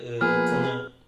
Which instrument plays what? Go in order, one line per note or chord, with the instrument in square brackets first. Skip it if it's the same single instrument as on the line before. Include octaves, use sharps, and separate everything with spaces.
[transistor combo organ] F3 A#3 B3 [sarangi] G#4 [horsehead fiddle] B4 [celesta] F6